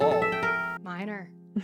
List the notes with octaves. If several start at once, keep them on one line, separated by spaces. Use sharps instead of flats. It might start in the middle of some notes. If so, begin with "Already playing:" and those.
A4
A4
E5
G5
A#4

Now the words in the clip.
minor.